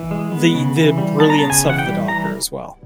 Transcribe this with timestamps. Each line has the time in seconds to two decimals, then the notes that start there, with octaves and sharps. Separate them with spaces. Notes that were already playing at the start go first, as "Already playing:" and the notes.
Already playing: E3
0.11 G#3
0.32 B3
0.54 C#3
0.76 E3
0.98 G3
1.20 B3 A5
1.30 A#5
1.39 A5
1.42 C#3
1.50 G#5
1.64 E3
1.70 F#5
1.79 G5
1.86 G3
2.08 E3 A#5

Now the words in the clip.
the the brilliance of the doctor as well.